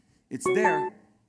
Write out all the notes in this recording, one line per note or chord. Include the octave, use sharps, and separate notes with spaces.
F#4 C#5 C#6
A5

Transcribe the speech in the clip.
It's there,